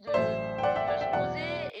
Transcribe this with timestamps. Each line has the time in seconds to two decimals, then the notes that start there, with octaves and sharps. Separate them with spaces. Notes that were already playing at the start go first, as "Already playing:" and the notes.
0.07 D5
0.14 A1 A2 F#3 C5 E5
0.58 G5
0.63 D5 F#5
0.76 E5 G5
0.88 D5 F#5
1.01 E5 G5
1.13 E2 B2 F#3 D5 F#5